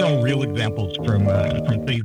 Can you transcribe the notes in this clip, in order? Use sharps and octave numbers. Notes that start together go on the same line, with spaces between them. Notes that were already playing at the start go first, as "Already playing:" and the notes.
Already playing: D3 D5
D3
D3
D#2
D5
D#2 D#5
D#2